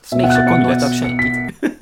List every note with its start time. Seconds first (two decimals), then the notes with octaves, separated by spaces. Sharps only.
0.12 B2 B3 E5
0.24 F#5
0.30 F#6
0.35 A6
0.47 C#7
1.04 C#7
1.19 B6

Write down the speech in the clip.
Ezt mégse Akkor bannoltak senkit.